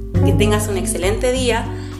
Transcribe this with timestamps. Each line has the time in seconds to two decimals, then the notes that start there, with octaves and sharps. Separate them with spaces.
0.14 F3
0.23 C#4
0.31 D#3
0.40 A3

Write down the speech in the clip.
que tengas un excelente día